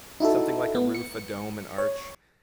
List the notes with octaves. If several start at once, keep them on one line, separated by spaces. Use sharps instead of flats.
D#4 E4 F#4 A4
B3
C#7
C#5